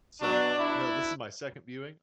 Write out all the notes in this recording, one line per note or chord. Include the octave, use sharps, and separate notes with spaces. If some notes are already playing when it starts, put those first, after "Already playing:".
B2 F#3 D4
E4